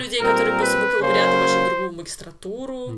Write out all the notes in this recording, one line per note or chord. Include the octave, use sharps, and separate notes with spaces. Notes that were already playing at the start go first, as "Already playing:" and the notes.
A#2 G3 C4 A#4
B4
C#3 F#3 A#3 C#4 C5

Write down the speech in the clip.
людей, которые после бакалавриата пошли в другую магистратуру.